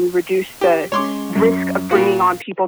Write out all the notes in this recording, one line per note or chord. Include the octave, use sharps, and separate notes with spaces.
G4
G#3 C#4 C#5 C6 D6
F#2
A#2 F#4 F5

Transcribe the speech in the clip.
you reduce the risk of bringing on people